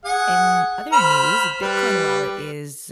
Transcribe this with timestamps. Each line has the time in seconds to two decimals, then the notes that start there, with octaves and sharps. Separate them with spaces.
0.05 G#4 F#5
0.93 C5 B5 F6
1.61 G3 B4